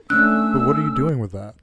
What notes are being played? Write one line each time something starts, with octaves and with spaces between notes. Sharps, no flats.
A3 C#4 D4 E6 F#6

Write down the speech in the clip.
but what are you doing with that?